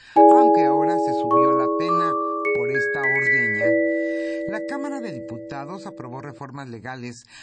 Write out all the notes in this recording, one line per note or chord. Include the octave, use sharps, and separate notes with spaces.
E4 G#4 D5 G#5
E4 G#4 D5 C#6
C#6
D6
G#4 D5 C#7
G#6
B6
C#7
B6
E4 B4 D5